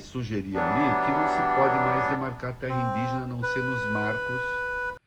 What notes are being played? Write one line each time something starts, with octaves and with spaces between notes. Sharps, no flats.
E3 F#3 G3 B3 D4
C4
B4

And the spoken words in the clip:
sugerir ali que não se pode mais demarcar terra indígena a não ser nos marcos